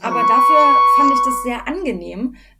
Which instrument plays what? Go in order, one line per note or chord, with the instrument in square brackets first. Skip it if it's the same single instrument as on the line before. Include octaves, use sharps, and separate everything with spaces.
[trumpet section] B4 C#6